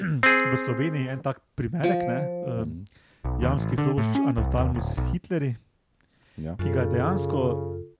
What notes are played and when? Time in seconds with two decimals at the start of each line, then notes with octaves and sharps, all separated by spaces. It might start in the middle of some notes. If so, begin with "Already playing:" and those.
0.23 C4 G#4
1.83 F3
3.25 B1
3.42 D#2
3.57 A1
3.78 D3
3.98 A2
4.15 C#4
4.38 C2
4.59 D#2
4.74 D1
4.97 B1
6.59 F#2 C#3 F4 A4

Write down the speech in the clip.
v Sloveniji en tak primerek, ne, um, Mhm. jamski hrošč Anophthalmus Hitleri, Ja. ki ga je dejansko